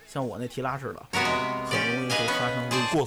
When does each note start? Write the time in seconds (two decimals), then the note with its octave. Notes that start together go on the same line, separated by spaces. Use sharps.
1.13 C3 B3 F#4 A#4 C#5
1.25 G#3
1.71 C#4 G4 D5
2.10 G#4 B4 D#5 F5 G#5
2.28 B3 C#4 B4
2.71 G#4 C5 D5 A5